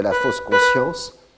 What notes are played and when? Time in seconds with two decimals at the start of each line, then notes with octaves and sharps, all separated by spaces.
0.12 B4
0.52 B4